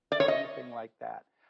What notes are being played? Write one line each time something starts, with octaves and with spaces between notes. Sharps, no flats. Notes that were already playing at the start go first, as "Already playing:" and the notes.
D5
C#5
D#5